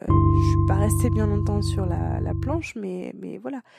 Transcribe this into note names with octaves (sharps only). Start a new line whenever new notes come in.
G1 D2 G2 D3 E4 C6